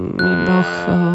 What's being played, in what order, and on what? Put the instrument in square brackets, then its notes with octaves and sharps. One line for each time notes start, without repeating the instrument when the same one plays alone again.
[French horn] F2 [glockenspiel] F#6